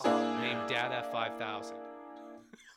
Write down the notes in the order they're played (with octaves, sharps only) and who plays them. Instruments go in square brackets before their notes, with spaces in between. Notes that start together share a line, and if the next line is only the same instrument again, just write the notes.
[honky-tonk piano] A#3 D4 E4 G#4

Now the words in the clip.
Oh, man. Named Dada Five Thousand.